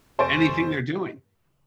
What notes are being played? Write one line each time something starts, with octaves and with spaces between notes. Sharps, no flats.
F1 C5 G#5 C#6 A6 D7